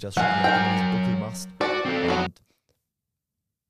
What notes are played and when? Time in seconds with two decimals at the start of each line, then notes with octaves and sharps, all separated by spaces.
0.17 F#3 F5 F#5 G#5
0.44 A#4 G5
1.61 F#4 D5
1.85 C4 A4
2.08 F#3 B3 F#4 C#5